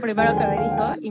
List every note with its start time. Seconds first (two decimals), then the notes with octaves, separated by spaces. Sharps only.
0.18 D#2 D3 F3 G#3 G#5
0.37 G5
0.57 F5
0.72 G5
0.77 G#5